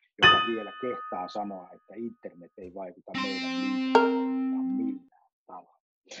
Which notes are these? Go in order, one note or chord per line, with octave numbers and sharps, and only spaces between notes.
D#6 A6 D#7 F#7
C4 C6
A#4